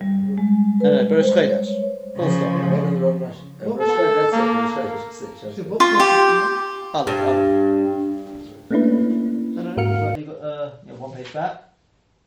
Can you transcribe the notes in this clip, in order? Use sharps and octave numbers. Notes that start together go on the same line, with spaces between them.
G3
G#3
B4
C5
C#5
C#3 F3
A4
A#3
F4
G4
G2
A3 A#3 C#4 D4 E4 B4
G#2 F#4 A#4 F5 F6 C#7